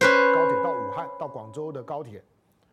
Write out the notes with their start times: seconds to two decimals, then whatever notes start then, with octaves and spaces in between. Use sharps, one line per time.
0.01 C#4 B4 C5